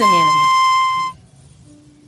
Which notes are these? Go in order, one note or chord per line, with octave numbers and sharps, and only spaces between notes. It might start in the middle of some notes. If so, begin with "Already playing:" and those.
C6